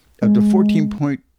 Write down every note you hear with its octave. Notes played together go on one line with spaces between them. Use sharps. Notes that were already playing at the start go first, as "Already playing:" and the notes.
G#3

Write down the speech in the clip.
of the 14 point,